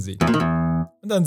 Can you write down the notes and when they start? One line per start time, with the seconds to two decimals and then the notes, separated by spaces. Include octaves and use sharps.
0.21 E2
0.27 A#2
0.34 D#3
0.40 E2